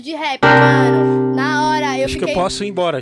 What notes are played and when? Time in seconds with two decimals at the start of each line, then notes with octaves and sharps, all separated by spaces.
0.43 C3 D4 G4 A#4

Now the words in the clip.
de rap, mano. Na hora eu Acho que fiquei eu posso ir embora